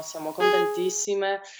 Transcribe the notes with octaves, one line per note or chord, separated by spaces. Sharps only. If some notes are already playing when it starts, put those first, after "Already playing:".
G#4